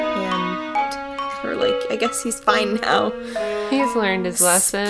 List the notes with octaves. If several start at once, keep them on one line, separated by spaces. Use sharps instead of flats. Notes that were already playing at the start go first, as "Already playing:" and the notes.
Already playing: B3 D#4 D#5
C#6
C#4 G#5
C#6
B4
E6
A#3 B4
B4
G#3 E5
A#3 B5